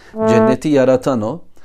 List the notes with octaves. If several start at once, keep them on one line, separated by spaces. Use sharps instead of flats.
A3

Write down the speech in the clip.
cenneti yaratan o